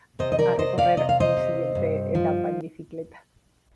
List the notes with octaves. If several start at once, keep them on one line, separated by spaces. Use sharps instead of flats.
C3 C5 D#5
D#5
A#4 D5
C3 C5 D#5
D5 F5
C3 D#5
F5
C5 D#5
C3
G2
F3